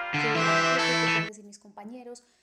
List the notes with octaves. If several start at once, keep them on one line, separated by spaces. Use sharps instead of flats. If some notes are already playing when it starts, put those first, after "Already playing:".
Already playing: G3 A#3 F4
D3
E3 D4 G4 C5 E5
A3 E4 A4
E3